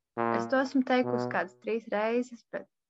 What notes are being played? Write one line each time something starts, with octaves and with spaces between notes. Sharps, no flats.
A#2
B2